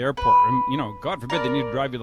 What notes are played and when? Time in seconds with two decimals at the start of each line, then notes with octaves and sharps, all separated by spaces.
0.17 B4
1.30 A#4 D5 A5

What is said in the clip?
airport. And, you know, God forbid they need to drive you to